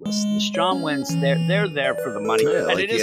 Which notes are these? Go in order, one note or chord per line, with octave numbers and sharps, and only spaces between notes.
G#3
C#5
C#4
E3
D5
B4
A4
B4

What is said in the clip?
Listen, the Stromwyns. They're they're there for the money, Yeah, and like it he is.